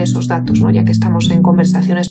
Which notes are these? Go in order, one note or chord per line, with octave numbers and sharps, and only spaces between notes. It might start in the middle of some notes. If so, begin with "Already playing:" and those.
Already playing: B2 G3 B3 D4
A2 F3 A3 D4
D#3 F#3 B3